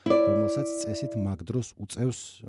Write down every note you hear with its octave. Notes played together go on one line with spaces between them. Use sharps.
E4 D5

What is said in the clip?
რომელსაც წესით მაგდროს უწევს